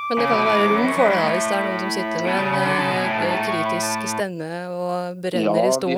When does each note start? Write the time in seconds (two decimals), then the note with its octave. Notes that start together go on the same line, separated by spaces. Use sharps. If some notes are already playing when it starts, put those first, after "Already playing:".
Already playing: D6
0.19 C#3
0.32 B2
0.45 A2
0.58 G#2
0.71 F#2
0.78 B5
0.84 F#2
0.88 C#6
0.97 F#2
1.05 G#2 B5
1.23 A2
2.27 B2 A5
2.39 C#3
2.53 C#3 B5
2.66 D3
2.78 C#3 A5
2.91 B2
2.96 G#5
3.05 A2
3.14 G#2 A5
3.30 A2 A5
3.48 C#6
3.65 B5
3.83 A5